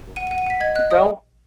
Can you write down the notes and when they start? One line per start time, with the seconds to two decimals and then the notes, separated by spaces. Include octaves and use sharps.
0.16 F#5 D#7
0.27 D#7
0.31 F#5
0.38 D#7
0.46 F#5 B6
0.60 D#5 G#6
0.75 D#5 F#6
0.91 D#5 D#6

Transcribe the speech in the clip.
jogo. Então,